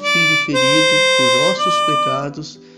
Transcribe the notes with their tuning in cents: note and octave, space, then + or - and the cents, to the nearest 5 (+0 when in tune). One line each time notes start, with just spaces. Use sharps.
D5 -15
C5 -5
D5 +30